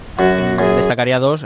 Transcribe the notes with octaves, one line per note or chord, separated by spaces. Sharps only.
F#2 F#4
F#2 G#4